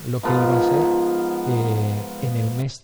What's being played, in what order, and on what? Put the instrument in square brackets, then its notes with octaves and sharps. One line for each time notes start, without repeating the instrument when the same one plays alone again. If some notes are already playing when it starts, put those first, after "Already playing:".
[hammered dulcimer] G#2 F3 B3 A#4